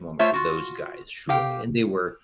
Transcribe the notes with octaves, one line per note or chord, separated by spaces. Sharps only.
A3 F4 C5 C#5 E5
F4 F#4
G4 F5 G5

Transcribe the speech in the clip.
moment for those guys, surely. Mm-hmm. And they were